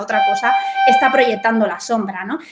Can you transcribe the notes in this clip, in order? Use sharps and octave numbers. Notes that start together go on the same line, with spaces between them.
G5
G5
G5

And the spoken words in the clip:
otra cosa está proyectando la sombra, ¿no?